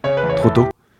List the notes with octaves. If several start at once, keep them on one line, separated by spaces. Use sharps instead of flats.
C#3 C#5
B4
E2
C#5
A2 A4
G4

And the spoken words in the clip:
Trop tôt,